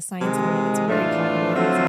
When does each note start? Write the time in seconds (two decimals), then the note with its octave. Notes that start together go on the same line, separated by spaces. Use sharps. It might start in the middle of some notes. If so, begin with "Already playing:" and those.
0.20 C3 D#3 G#3
0.87 A2 E3 A3 D4 F4
1.54 D3 F#3 A3 C4 F4